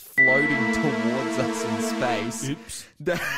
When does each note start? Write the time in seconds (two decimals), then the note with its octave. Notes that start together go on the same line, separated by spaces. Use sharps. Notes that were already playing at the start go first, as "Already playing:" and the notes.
0.18 A3 A#3 E4 B6